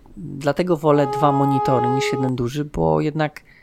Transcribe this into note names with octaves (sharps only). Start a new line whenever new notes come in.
G#4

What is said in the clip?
dlatego wolę dwa monitory niż jeden duży, bo jednak